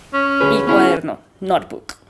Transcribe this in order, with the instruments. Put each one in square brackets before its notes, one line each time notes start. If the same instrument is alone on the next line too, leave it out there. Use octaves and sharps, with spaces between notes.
[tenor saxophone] C#4
[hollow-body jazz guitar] D2 G#4 B4
[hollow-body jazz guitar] B3 E4 G#4 [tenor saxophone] C#4